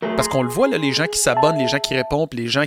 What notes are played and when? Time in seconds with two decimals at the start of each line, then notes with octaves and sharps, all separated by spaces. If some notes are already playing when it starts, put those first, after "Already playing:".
0.02 F#3 A3 G#4 A#4
0.17 G#4 A#5 C6
1.34 E5 A5